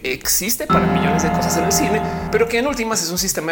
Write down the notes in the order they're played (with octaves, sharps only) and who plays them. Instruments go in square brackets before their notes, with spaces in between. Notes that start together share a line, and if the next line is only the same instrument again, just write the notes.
[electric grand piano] E2 F3 G3 [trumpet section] G#3 A4 F5 [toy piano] E6